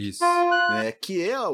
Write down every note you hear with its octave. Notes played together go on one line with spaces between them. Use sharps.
F4
F#6